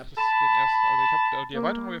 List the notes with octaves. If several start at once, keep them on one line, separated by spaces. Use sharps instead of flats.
A5 B5
A#3